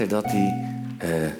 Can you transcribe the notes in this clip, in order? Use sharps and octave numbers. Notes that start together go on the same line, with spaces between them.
B2 A3 C4 F#5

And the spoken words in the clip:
er dat hij, eh,